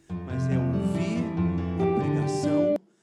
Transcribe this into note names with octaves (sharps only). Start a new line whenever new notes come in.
F2
C3
F2
G3
E3
F2
F2
E3
G4
D3
G4
D4